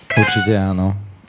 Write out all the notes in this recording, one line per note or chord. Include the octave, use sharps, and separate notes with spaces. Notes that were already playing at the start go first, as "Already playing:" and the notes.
E5
G#5
C5
F#5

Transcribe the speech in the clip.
Určite áno.